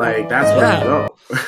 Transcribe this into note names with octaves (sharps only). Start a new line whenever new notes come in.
E3 D5
G#2 D#5
G#2 D5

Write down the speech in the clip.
Like that's where Yeah. you go.